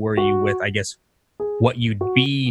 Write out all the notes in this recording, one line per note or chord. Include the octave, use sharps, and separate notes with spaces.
F#4
G#4
F#4